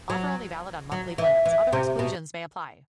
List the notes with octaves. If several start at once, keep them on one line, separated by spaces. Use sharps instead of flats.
F#3
F#3
E3
E3
C3
B2